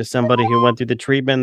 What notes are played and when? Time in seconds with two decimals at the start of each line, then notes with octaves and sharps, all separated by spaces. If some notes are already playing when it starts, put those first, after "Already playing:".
0.23 D#5
0.30 D#6
0.36 B5
0.43 G5
0.50 C6